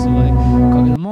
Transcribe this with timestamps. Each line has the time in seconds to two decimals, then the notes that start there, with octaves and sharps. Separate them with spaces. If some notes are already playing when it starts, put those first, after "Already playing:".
Already playing: C2 B2 B3
0.32 B2 B3